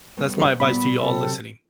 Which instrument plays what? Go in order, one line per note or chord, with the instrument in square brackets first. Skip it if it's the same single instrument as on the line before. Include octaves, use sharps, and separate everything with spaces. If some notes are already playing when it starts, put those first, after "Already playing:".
[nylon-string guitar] G3 A3 B3
[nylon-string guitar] A#2 G3 G4 [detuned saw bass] B3 [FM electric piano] B5
[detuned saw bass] C3 [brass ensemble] F#3 C4 A4